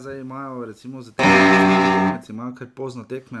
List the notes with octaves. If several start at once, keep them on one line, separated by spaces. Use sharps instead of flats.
F#2 C3